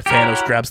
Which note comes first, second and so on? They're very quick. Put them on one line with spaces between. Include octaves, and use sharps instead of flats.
G4 A#4 C#5 E4 F#4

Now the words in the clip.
Thanos grabs